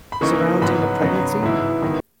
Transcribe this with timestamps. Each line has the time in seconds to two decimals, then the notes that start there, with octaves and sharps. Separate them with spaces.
0.12 B5
0.21 C#3 E3 A#3 D#4 C#6
0.62 G#2 F#3 B3 B5
1.01 C#3 F#3 B3 D#4
1.43 G#2 E3 G#3 B3 E4
1.82 D#3 F#3 B3 E4